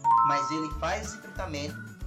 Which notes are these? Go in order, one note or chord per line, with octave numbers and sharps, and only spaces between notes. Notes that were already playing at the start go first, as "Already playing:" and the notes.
A#5
C6
E6